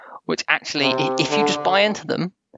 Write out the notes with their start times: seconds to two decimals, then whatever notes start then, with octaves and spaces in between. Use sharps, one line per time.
0.82 C3
1.30 D3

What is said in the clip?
which actually, if you just buy into them,